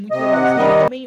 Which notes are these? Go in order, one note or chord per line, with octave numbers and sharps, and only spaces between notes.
C3 D#5
F#5
D#3 G3 D#5